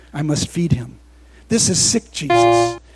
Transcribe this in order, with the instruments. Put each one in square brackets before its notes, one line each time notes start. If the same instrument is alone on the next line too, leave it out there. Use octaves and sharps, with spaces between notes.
[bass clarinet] A#2 [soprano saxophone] F4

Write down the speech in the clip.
I must feed him. This is sick Jesus.